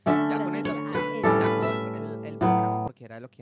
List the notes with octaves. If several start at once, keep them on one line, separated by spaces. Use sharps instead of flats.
D3 A3 C#4 E5
C#5
B4
A2 G3 C#4 A4
B4
E5
A2 F#3 B3